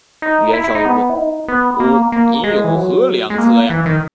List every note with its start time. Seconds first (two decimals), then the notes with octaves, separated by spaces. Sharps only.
0.22 D#4
0.53 E4
0.64 E4
0.75 D#4
0.85 B3
1.10 E4
1.18 D#4
1.48 B3
1.80 A#3
2.12 A#3
2.44 G#3
2.64 E3
2.75 F#3
3.30 G#3
3.38 A#3
3.70 E3
3.86 D#3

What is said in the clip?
袁绍又问：“吾你有何良策呀？”